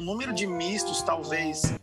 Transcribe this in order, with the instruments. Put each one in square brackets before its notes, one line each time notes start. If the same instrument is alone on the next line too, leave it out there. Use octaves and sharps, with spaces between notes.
[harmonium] F3 A3
F4 B4
F4 G4 G#5
D#3
[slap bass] A#2 D#3 E3